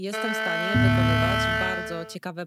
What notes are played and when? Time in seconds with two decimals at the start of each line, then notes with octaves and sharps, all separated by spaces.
0.13 A3
0.74 D2 A2 B3